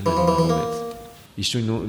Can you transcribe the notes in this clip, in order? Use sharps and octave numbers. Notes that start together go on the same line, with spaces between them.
E3
F3
E3
E3
A#3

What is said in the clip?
飲め飲め飲めっつって一緒に